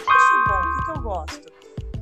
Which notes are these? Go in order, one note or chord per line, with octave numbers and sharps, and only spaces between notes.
C6 C#6 D#6 G6